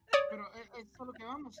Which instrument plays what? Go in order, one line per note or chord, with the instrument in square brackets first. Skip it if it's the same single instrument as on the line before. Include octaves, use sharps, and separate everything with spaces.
[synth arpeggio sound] C#5 D5 D#6